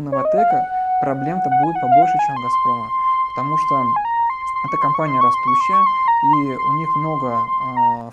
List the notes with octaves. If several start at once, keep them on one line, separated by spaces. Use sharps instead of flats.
C#5
D#5
F5
F#5
F#5
G#5
F#5
F5
F#5
G#5
C6
C6
G#5
A#5
C6
C6
C#6
C6
C#6
C6
C#6
C6
C#6
C6
C#6
C6
A#5
C6
C6
C6
A#5